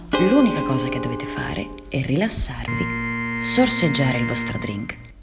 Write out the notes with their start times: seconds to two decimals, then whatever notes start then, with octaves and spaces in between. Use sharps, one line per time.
0.13 D4 G4 G#4 C5
2.68 A#2 C6